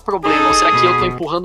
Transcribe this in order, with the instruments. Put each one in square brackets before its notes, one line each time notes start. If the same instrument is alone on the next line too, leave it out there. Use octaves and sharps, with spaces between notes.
[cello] D#4 A4 [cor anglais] G#4
[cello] B2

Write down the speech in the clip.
problema? Ou será que eu tô empurrando